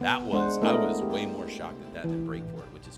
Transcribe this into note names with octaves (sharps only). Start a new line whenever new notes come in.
B3
G#3 D4 C5 F#5
A3 B3 D4 E4 A#4 D#5
G4
E3